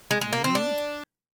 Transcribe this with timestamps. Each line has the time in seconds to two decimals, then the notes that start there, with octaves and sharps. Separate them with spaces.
0.11 G#3
0.21 G#3
0.33 A#3
0.44 C4
0.55 D4